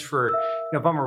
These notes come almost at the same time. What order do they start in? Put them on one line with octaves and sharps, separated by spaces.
A#4 E6 E5 F5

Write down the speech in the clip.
for you know if I'm a